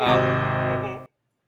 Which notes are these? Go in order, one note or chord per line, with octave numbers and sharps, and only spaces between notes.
G#1 C3 F#4 D#5 D6